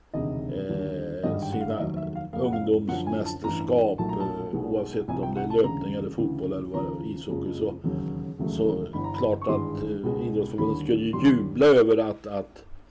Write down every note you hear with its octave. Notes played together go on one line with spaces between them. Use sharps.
E1 D2 C3 D#3 D#5
D#2 D3 G3
G#1 G2 D3 G3 D#5
G5
F#5
F5
E5
F1 D#2 D#3 F#3 D#5
E5
F5
F#1 F2 C#3 F5
F#5
F5
F#2 D3 F3 F#5
G#5
A5
A1 G2 E3 A#5
B1 A#2 F#3 A3 A5
A#5
A5
B1 B2 G#3
C2 C3 F3 G#5
G5
F#5
A5
E1 D2 C#3 A#5
D2 C#3 E3
D#2 C#3 F3 A#5
F#1 F2 C#3 F3 G#3
E1 D#2 C#3 F#3
E1 D#2 C#3 F#3 A3
G1 G2 E3 B5
A#5
B5
C#6
G#1 G2 E3 G#3 C6
C#2 B2 G#3
D#2 D3 G3 B5
D#2 D3 G3 C6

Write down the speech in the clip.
eh, sina ungdomsmästerskap eh, oavsett om det är löpning eller fotboll eller vad, ishockey så, så klart att eh, idrottsförbundet skulle ju jubla över att, att